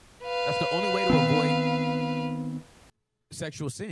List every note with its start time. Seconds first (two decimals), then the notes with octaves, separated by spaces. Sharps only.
0.24 B4 F5
1.10 D#3 B3 C4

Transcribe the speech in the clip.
That's the only way to avoid sexual sin.